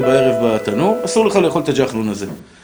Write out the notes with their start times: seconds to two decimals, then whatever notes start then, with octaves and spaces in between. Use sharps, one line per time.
0.01 B4 E5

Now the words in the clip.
בערב בתנור, אסור לך לאכול את הג'חנון הזה.